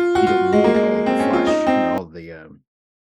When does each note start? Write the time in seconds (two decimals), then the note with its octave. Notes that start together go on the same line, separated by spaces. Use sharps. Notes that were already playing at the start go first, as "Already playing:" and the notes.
Already playing: F4
0.15 F#4
0.27 F4
0.52 G#3
0.64 A#3
0.74 G#3
1.06 C4
1.19 C#4
1.33 F4
1.47 D#4
1.67 C4